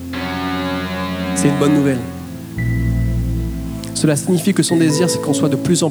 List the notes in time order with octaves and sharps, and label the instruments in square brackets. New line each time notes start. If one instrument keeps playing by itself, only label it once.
[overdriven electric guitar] F#3 C#4
[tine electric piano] A#1 B6
[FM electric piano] C3 A#6
A4 B4
C#4